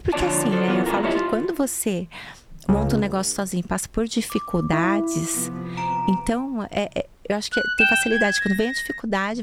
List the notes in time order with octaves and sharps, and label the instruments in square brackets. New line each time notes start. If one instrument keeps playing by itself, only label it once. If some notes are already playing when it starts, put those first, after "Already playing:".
[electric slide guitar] F2 D3 F4 C#5 D5 A5
A4 C5
E3 B3 F4
G2 E4 F4 A#4
E4 F4 G4 C#5 D#5 E5
F4
[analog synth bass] C#2
[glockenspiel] D6
[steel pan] E4
[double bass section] C3 F3 B3
[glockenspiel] A#5 D7 E7
[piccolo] F#6
[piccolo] G5 [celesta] E7
[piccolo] G#6
A#6